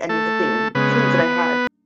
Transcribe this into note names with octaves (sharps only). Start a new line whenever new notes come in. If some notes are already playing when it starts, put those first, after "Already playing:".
A3 A4
C#3 G#3 B3 B4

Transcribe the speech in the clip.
any of the feeling, feelings that I had